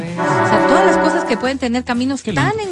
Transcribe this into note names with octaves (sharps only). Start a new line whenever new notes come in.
F#3 G3 D4 E4 F#4